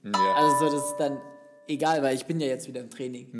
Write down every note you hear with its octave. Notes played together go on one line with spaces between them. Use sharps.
D5 B5 E6